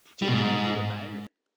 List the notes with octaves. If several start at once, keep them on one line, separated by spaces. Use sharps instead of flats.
G3
B2
G#2